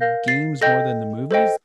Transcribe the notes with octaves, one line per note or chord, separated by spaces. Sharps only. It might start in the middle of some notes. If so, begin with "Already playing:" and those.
Already playing: A#4 F5 G6 A#6
A6 C7
A4 D#5 G5 G6 A#6
A4 C5 D#5 G5